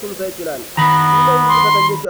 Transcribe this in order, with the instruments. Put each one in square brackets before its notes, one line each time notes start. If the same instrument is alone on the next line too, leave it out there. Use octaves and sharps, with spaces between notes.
[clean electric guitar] D#3 B4 [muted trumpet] B3 [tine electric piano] A#5 B5
[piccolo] C6